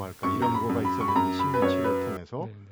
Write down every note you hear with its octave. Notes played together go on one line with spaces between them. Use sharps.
F#2 C#6
A#5
B5
F#2
B5
C#6
B5
F#2 A#5
B5
B4
F#2 C#5
B4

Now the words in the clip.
할까 이런 네. 거가 있었는데 심리 치료를 통해서